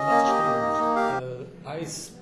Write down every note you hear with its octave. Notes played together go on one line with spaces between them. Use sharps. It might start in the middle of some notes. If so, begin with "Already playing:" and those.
Already playing: C#4 D#5
A#3
G4
A#3
D#4
A#3
G4 F5